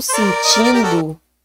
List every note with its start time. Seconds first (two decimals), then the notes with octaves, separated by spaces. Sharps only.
0.09 C5
0.13 A#4 D5
0.44 D#5
0.52 A#4 D5
0.63 A#4 D5
0.73 G4 A#4
0.83 F#4 A4